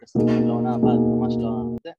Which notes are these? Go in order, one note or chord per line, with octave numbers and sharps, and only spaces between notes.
B2 A#3 D#4 G#4
B2 A#3 D#4 G#4